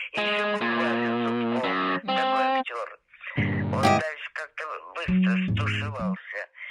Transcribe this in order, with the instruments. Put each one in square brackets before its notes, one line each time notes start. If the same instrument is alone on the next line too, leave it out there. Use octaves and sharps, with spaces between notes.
[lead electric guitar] G#3
A#2
F#2
C4
[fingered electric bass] G2 A#2 D3
[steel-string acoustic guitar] G#2 E4 D#5 [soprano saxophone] G4
[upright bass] F#3
E2 G#2
F#3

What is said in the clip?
И еще был Валя Зубков, mm-hmm. такой актер. Он дальше как-то быстро стушевался.